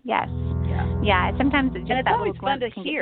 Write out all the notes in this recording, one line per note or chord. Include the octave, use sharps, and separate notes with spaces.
B1 E2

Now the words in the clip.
Yes. yeah, Yeah. Sometimes it just it's that always little fun to can hear.